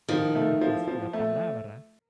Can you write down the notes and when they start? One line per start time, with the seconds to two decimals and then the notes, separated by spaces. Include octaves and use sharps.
0.08 D#3 F3
0.35 A3
0.61 F3
0.88 F3
1.13 A3